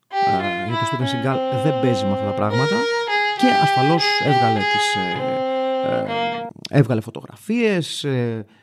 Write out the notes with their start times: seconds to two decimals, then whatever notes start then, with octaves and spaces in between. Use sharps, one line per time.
0.12 G4
0.41 F4
0.71 E4
1.02 C#4
1.31 C4
2.50 A#4
3.09 G#4
3.39 G4
3.99 G#4
4.29 G4
4.58 G#4
5.18 C4
6.07 A#3